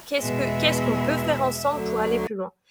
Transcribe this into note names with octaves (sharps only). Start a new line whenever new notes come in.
E2 B2 G#3 E5
D2 D3 F#3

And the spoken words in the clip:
Qu'est-ce que, qu'est-ce qu'on peut faire ensemble pour aller plus loin?